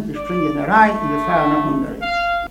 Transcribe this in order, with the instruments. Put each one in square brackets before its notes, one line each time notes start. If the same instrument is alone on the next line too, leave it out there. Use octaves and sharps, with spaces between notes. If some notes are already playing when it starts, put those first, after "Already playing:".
[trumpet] D5
A3
F5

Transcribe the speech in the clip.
wir springen herein und wir fahren nach Ungarn.